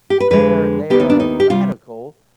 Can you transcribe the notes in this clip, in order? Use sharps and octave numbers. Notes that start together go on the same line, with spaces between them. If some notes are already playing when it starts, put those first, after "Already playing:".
G4
B4
F2 D3 G#3 B4
D#2 D#3 B3 G4
D#4
D4
D#4
G4
C3 G3 F4